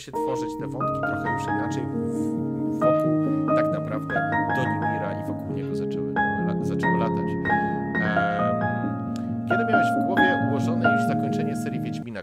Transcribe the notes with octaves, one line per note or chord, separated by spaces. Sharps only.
D#4 A#4 A#5
D#4
C#3
C#3 D#5 D#6
D#4 F5 F6
C#3 A#5 A#6
D#4 G#5 G#6
C#3
A#3
D#4
C#3
D#4
D#3 D#5 D#6
D#3
C#4
C#4 D#5 D#6
D#3
C#4
G#6
D#3 F5 F6
A#5 A#6
C#4
G#5 G#6
D#3
A#5 A#6
D#3 G#5 G#6
D#3
C#4
C#3
G#3
C#3
G#3 G#5 G#6
F3
C#3
F3 A#5 A#6
G#3
C#3
A#6
G#3 G#5 G#6
C#3
F3 A#6
G#6
G#3 F5 F6
A#2 D#5 D#6
A#2 G#5 G#6
C#4
A#2
A#2
A#2 F5 F6
C#4 F5 F6
C#4
C#4 G#5 G#6
A#2
A#2
G#3 F5 F6
D#3
G#3
G#3
D#3